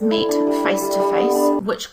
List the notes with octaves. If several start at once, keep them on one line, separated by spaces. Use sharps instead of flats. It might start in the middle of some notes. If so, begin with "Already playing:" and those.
Already playing: C4 A4 D5
E4
D4
G3
G3
G3
G3
B3
D4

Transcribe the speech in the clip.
meet face to face, which